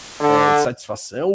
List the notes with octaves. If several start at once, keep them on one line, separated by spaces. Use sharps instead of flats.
D3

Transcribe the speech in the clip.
é, de satisfação.